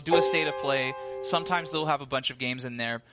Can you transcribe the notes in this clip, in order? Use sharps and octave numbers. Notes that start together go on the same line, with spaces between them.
G4 C5 G#5